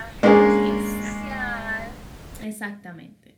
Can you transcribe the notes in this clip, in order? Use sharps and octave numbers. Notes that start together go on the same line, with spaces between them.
G#3 A#3 C#4 D4 G#4